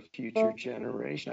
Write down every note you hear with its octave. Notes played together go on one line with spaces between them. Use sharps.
A3